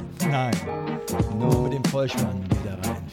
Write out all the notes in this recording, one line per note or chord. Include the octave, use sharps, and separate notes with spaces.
C#5 B6 C#7
G#4 A#4 G#5
B2 A#5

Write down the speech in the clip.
Nein, nur mit dem Vollspann wieder rein.